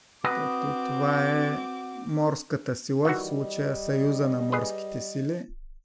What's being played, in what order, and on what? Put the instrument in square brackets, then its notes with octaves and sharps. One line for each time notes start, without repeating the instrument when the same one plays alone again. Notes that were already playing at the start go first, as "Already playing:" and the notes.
[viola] C4 D6 [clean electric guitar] F#4 B4 D#5
[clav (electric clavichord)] D#3 E3 F#4 [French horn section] G3 D#5
[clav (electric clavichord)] G#4 B4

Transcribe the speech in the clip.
като това е морската сила, в случая Съюза на морските сили,